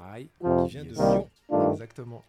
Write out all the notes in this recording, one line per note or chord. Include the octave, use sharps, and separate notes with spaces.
F2 C3 F3
C2 C3 D#3 G3 A#3
G2 D#3 A3 D4 F4